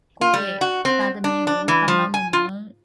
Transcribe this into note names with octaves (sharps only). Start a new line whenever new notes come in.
F4
G3
F#4
C4
D4
D4
E3
F3
G#5
F4